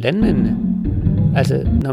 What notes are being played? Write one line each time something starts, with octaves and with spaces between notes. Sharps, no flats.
F#1 G#3 B3 C4
F#3 A3 A#3
D#1 A1 F#2 D4
G2 D#3 G3
C3 E3 F#3
A1 D#2 A3 A#3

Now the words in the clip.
landmændene. Altså, når